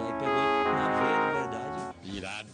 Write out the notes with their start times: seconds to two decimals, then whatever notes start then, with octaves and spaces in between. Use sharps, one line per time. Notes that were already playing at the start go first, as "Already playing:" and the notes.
Already playing: A3 C#4 E4
0.26 G#4
0.61 G#3 C4 D#4 F#4
0.96 A#4
1.31 A3 C#4 F#4